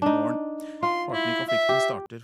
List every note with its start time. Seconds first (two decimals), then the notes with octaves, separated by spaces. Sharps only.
0.02 D4 D#4
0.83 F4 C6
1.12 E4
1.48 E5
1.69 G4